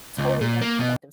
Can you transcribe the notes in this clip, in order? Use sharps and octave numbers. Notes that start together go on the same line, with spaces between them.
C#2
A#2
A#3
B2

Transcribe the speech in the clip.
totally unproductive.